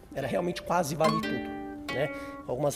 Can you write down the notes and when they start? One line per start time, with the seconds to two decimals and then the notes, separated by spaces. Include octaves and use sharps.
0.22 D5
1.04 A3 C6 C#6
1.23 D4 G4
1.89 C#4